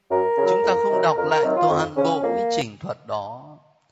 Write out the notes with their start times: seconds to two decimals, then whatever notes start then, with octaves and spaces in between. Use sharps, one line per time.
0.11 F#2 A#4
0.37 C#3 F#3
0.63 F2
0.90 C3 D#3 F#3
1.17 F2 A#4
1.30 A#4
1.43 C3 D#3 F#3
1.56 F4
1.70 F2
1.97 C#3 F3 C#4
2.22 F2 A#3